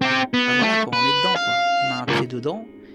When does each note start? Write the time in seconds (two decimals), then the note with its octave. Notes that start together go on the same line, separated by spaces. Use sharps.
0.02 C4 G4
0.34 B3
0.62 A3
0.93 B4
1.36 F5
2.08 C#2 A#2